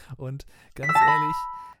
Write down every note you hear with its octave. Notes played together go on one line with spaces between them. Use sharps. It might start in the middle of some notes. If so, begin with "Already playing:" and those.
B6
E6
A5
A#6
B5